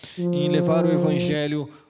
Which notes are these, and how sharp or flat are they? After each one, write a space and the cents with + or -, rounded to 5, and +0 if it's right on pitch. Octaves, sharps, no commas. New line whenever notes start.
F3 +10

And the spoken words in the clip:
em levar o evangelho